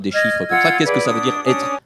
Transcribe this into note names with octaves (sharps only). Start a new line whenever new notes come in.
D#5 F6 G#6
F4 F#5 E6 G#6
G#4 B4 D5
D4 D#6
C#4 D4 D#6